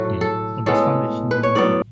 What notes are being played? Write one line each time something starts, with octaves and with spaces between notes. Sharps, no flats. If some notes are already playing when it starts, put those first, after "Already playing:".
Already playing: A2 F#3 A3 F#4
A4
A2 G#3 B3 A4
B4
C#5
A2 F#3 B3 D5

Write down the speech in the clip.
Mhm. Und das fand ich,